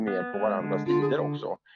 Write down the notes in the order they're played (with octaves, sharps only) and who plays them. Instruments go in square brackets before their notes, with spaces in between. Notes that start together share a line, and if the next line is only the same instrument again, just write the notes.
[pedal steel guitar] B3
G#3
D3
[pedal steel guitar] D3 [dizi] F4
[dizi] G#4